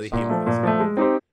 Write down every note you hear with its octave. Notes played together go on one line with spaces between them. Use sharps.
A#2
F3 A3
A#2
F3 A3
G#3
C4 D#4 G4 C5